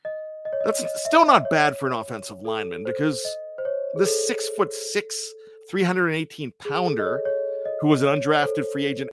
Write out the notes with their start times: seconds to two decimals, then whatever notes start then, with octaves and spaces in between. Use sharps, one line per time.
0.05 D#5
0.45 D#5
0.53 C#5
0.61 D#5
0.85 D#5
1.05 E5
1.25 D#5
1.45 C#5
2.45 A4
2.85 C5
3.25 D#5
3.58 C5
3.65 C#5
3.96 G#4
4.05 A4
6.65 G#4
6.85 A4
6.99 D#5
7.06 C#5
7.25 C#5
7.65 D#5
8.05 C#5
8.41 C5
8.45 A4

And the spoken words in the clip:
That's still not bad for an offensive lineman because this six foot six, 318 pounder who was an undrafted free agent